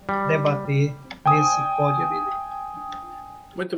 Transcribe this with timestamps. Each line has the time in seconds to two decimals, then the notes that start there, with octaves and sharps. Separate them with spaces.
0.09 G3
1.26 G5 G#5 D#6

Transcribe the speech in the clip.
debater nesse Pode ABD. Muito